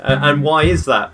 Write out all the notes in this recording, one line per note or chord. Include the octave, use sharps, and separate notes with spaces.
C#3 G3 C4 C#4
A1 E2 B2 D#3